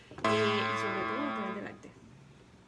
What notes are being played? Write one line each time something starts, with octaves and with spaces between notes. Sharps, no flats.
A2 E5 C6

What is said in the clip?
eh, y sobre todo a través del arte.